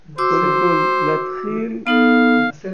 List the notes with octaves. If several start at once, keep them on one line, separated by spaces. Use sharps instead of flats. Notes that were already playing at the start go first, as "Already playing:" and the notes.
F#4 C5 D6 E6
B3 D#4 A4 F5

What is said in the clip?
קודם נעשה- כל להתחיל, נעשה